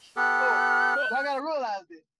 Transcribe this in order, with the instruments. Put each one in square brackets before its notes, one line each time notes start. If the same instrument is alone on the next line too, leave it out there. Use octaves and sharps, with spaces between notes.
[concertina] B3 G4 A4 [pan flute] F#6